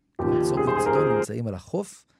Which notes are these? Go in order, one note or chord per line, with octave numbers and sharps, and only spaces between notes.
D#2 C#3 F3 G4
G#4
C5
G#4
A#4
G#4